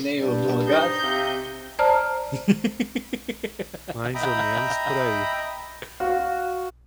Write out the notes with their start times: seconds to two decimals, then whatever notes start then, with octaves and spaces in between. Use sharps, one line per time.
0.18 G2 D5
0.67 D#4 C5 G6
1.03 C3 F5
1.79 C5 D5 A5 A#5 F6
4.14 D#5 E5 G5 A#5 B5 D#6
6.00 F#4 F5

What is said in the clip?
nem o do Hangás? Mais ou menos por aí.